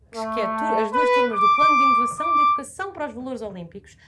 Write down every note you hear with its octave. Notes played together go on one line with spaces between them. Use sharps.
A3
B4
D6
D6